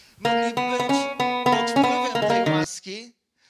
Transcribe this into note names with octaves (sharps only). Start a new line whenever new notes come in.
A#3
B3
B3
C#4
B3
B3
A#3
C#4
B3
A#3
G#3
A#3
D#3